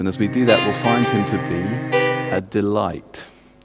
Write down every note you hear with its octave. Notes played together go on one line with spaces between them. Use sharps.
C3 D#3
F4 G#4
G4
G4 B4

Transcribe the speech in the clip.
And as we do that, we'll find him to be a delight.